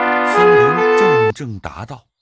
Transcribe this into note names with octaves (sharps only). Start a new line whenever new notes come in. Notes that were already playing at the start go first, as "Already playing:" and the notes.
Already playing: B3 D4 F4
B3 F4 G#4
A4